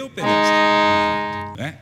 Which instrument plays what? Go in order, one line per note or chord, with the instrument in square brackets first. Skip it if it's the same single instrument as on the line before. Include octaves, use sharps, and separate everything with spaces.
[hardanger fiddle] G#3 D#4